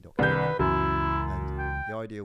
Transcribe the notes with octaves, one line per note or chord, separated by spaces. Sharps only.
C2 D#3 D4 B4 G6
C#2 F#2 E3 E4
G5